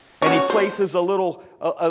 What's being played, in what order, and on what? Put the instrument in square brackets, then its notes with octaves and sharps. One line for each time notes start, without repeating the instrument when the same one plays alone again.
[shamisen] C#4 F#4 [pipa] C#5
[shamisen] C5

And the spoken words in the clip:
And he places a little, a,